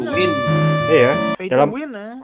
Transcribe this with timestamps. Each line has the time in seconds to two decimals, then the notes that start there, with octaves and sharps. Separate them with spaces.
0.12 G#2 D5
0.46 D#3 G#3 C#4 F4
0.80 A#2
1.13 F#3 A3 C#4 E4